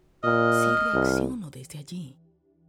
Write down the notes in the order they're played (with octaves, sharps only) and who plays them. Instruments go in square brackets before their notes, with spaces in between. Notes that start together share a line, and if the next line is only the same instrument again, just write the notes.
[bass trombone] A#2 [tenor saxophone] D#5 [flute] F6
[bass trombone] C2